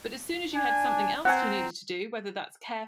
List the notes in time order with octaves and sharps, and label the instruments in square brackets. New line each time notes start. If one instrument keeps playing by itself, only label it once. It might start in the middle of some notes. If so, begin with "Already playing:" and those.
[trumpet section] D4 G#5
[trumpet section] C4 A#5 [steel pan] F#5 G#5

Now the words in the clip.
But as soon as you had something else you needed to do, whether that's care